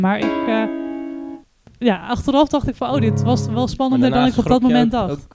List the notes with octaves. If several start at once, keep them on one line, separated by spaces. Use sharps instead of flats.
C#4 D#4 E4 G#4
G#2 C#3